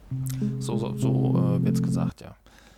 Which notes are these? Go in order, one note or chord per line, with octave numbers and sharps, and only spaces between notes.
C3
G#3
G#3
C3
F3
A3
C4